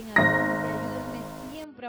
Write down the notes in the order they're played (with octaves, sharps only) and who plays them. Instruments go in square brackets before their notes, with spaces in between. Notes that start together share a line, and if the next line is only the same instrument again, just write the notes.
[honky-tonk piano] G#1 A#6